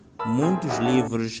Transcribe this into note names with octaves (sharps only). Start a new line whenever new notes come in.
A#4 A5 B5 E6 F6
A1 C4 G#4 G5
A1 E2 A#2 D#4 F#4 G4
D3 F#4 A4 C#5